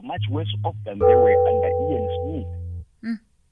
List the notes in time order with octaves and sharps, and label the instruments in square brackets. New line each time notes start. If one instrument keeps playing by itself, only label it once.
[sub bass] G#2
[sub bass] F2 [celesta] A4 B4 G5